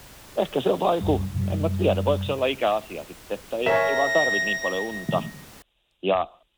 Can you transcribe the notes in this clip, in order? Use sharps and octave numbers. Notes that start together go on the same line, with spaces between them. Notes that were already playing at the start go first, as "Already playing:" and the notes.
C2 F#2 G3
F#2 C3 F#3 G3
A#4 C#5 E5 G#5 A#6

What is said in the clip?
ehkä se on vaiku, en mä tiedä, voiko se olla ikäasia sitten, että ei, ei vaan tarvitse niin paljon unta ja